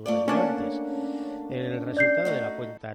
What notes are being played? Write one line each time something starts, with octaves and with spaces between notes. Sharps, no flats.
A3 F4 D5
A3 A#3 C#4 D4 F#5
D5 G6 C7
A3 D#4 F#4